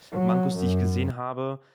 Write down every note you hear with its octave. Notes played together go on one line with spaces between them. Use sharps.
F#3
F#2